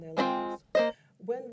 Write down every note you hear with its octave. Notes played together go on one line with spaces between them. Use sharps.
G#3 C4 D4 F4 G5
A#3 C5 D#5